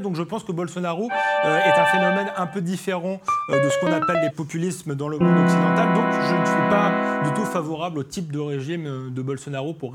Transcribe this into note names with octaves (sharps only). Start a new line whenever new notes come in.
D5 G5 A5
D6
C#5
C#5
D#4
E6
E5
F3 G#3 C4 E4 F#4 B4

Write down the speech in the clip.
Donc je pense que Bolsonaro euh, est un phénomène un peu différent euh, de ce qu'on appelle les populismes dans le monde occidental. Donc je ne suis pas du tout favorable au type de régime de Bolsonaro pour